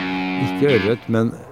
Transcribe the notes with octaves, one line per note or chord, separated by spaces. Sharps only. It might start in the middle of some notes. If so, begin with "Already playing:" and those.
Already playing: F#2
G2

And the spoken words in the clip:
ikke ørret, men